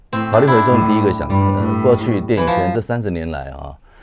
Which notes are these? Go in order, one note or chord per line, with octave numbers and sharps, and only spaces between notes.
A2 C4
D4
D4 E4
A2
G2 G3
A2
E3
F3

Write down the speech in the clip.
考虑回收，你第一个想，呃，过去电影圈这三十年来啊，